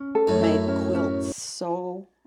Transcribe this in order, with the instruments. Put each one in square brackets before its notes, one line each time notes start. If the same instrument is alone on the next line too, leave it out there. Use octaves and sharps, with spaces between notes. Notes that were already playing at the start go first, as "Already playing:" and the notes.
Already playing: [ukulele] C#4
A4
[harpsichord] F#2 A2
[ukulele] E4
C#4
C#4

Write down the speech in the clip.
made quilts so